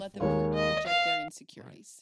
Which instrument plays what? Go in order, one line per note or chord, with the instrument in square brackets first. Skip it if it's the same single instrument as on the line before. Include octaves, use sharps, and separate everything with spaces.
[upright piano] D#2 D#3 G#3 [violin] C#5
[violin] D#5
F5